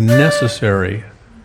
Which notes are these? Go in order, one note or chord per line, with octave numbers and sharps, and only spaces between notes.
D5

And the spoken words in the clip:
necessary